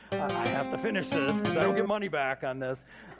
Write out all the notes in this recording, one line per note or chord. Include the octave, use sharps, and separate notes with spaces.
G3
F3
C4
C#4
G#3
F3
G3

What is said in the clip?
I, I have to finish this because I don't get money back on this.